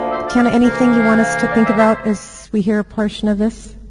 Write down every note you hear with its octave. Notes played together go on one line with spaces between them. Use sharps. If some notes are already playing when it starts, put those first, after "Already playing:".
Already playing: D2 D3 F3 A#3
C5 E5
D5 F5
D2 C3 E3 A#3
F5
F5
D5 F5
C5 E5
C5 E5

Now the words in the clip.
Tiana, anything you want us to think about as we hear a portion of this?